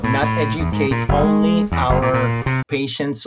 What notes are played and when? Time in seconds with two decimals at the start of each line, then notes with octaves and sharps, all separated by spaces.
0.04 A2
0.23 A2
0.60 E2
0.72 G#2
0.91 A#2
1.09 F#1
1.23 G#3
1.72 E2
1.89 F#1
2.02 A#2
2.14 A#2
2.46 C3